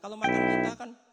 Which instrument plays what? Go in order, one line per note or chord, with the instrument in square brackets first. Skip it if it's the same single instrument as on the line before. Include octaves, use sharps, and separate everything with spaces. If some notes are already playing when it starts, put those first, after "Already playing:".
[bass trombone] B1 [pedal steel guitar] E4 G5